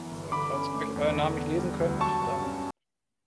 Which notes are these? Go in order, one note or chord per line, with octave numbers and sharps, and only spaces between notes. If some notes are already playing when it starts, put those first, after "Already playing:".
Already playing: F#2 E3 B3
G1
D3 B5 D6
C#4
A3
E2
D3
B3
G3
D2
F#3 A5 C#6
G2
C#4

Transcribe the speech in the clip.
So. Falls ihr euch euren Namen nicht lesen könnt, dann